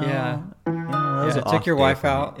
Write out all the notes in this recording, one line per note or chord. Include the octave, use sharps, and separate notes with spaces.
E3
D#5 D#6 F#6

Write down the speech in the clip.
Yeah. You know, that yeah, was I took off your wife out.